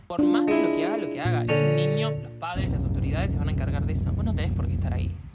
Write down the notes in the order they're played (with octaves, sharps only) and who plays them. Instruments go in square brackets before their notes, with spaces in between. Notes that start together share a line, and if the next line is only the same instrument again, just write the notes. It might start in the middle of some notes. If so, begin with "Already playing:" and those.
[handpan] D4 F4
[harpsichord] G#3 E4
[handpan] A#2
[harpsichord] D3 C#4
[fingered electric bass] F1 B1